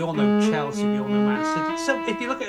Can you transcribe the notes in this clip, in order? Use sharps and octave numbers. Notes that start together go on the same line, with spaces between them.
G#3
A3
G#3
G#3
D#4
E4